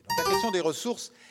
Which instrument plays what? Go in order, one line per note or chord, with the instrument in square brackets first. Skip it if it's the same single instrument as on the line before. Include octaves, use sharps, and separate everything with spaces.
[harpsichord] A#5
B4
G4
A#5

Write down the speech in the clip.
Donc la question des ressources,